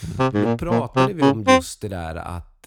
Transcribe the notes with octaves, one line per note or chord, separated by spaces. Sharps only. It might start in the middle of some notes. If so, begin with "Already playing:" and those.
C3
G#2
A#2
A#2
C3
C#3
C4